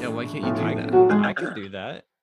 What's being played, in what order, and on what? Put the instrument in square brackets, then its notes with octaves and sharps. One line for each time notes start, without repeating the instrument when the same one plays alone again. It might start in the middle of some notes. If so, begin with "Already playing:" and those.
Already playing: [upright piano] A1 A2 G#3 D4
B1 A2 F3
[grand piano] F#3 F#4
G#3 G#4